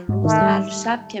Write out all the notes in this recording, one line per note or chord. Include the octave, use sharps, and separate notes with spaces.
G#2
D#3 A3
G3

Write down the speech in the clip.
روز هر شب که